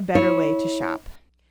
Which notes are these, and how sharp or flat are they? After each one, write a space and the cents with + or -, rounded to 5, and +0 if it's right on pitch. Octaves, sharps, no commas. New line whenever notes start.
E4 -20 C#5 +0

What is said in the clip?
better way to shop!